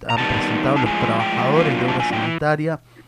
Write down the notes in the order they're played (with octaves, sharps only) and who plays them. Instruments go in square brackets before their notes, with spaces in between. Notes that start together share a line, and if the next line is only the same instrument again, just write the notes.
[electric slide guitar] A#5
D#3 G3 B3 D#4 A5
A5
A2 F3 G#3 G#5
G5
B2 F#3 A#3 D4 F4
A5
G#5
G5
E3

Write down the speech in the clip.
han presentado los trabajadores de obra sanitaria,